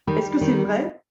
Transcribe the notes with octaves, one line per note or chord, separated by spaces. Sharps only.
D#3 G3
D#3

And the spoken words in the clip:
Est-ce que c'est vrai?